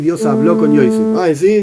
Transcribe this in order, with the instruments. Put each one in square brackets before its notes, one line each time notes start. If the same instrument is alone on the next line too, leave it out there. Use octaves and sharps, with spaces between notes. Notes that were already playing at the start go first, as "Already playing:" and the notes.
[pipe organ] A3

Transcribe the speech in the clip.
Dios habló con Yosef. Ah, sí,